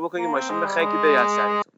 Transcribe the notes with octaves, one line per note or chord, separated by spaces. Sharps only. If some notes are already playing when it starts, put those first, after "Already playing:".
A#3
C4
G#3
G3
G#3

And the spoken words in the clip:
بکنی که ماشین بخری که بری از شهرتون.